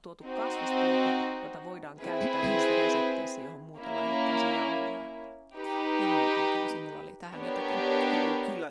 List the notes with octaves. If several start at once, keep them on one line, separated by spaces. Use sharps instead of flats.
C4 D#4 F#4
C4 E4 G#4 B4
A#3 C#4 E4
D#4 G4 B4
B3 D4 G4 A#4 C#5